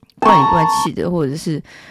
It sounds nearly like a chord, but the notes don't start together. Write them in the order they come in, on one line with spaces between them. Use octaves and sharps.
A5 C#6 A#5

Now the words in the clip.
怪里怪气的，或者是